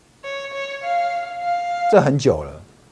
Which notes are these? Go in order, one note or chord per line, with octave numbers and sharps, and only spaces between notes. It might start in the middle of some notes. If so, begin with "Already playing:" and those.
C#5
C#5
F5
F5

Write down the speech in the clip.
这很久了，